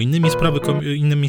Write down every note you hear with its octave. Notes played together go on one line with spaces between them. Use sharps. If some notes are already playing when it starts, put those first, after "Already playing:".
A#2 B4
F3 G#3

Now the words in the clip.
Innymi, sprawy, innymi